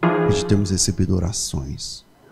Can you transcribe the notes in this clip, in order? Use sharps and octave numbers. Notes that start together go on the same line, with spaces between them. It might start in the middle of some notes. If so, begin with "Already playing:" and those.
E3 F3 D4 D#4 F4 G#4